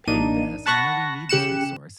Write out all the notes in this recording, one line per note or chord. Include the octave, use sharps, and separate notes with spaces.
A1 A#3 D4 D#4 D#7
F#5 A5 B5 C#6 F#6 A#6
C#3 G4 F#6 C#7 E7